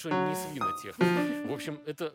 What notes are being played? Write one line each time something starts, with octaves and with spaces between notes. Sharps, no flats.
F#3
D#6
F3
D4